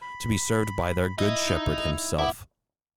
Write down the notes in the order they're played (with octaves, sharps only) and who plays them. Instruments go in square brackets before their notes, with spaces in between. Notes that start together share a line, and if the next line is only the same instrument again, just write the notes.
[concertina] B5
[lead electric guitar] D#4 D#5 [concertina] E4
[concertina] B3 D6 [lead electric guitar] E4